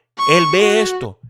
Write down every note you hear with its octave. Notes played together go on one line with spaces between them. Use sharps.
C#6
F#4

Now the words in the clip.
él ve esto.